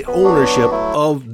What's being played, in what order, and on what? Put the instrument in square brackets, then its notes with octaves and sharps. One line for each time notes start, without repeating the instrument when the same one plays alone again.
[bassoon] B3
[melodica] F#3 D4 F#4
F#3 A3 E4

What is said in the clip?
ownership of